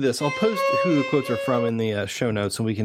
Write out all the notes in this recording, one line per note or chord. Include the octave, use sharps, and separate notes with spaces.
C5
C#5
C5
C#5